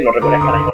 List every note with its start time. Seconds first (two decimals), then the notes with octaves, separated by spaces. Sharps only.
0.21 D3 A#5 D6
0.41 F#1 C6 D#6